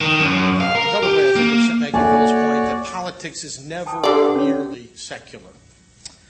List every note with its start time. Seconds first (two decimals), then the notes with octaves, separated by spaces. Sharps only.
0.01 D#3
0.20 F#2
0.61 F5
0.75 A#4
1.03 G4
1.36 A#3
1.94 A#3 F#4 A4 C#5 D5 E5 G#5
3.86 G5 A5 D#6
4.03 D3 G4 D5 D6
4.19 B4 F#5
4.35 C#4 C#5